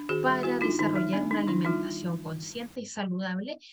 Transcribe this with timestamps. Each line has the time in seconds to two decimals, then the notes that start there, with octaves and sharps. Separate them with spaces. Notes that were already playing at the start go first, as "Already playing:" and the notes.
Already playing: D4
0.09 D#3 F#4 G#4
0.26 G3
0.43 B3 E4 F#4
0.61 D4 D#4 F4
0.79 D#3 D#4
0.95 G3 D#4
1.13 B3 D4
1.31 D4 D#4
1.47 D#3 D4 E4
1.65 G3 D#4 F4